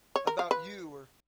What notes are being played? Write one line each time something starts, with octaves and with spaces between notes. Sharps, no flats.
C#5
A#4
F5
B4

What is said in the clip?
about you or